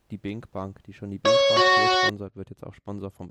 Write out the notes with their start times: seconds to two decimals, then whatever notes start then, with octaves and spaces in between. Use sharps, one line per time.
1.25 C#5
1.56 F#4